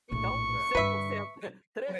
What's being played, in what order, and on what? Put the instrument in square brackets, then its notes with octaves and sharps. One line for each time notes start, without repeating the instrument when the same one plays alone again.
[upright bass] A#1 A2 [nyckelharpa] C#6
[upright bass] G2 D3 [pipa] B4 E5